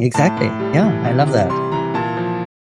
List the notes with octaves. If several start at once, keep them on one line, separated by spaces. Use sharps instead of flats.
A2 A5
A2
G3
E3
C3
C3
G3 C6
E3 A#5
A#2 A5
F3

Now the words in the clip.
Exactly. Yeah. I love that.